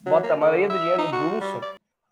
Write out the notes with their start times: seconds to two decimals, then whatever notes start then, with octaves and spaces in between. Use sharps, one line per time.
0.06 F#3
0.23 A#3
0.40 D3
0.70 E5
0.98 D#4
1.12 F#4
1.41 G3
1.62 D5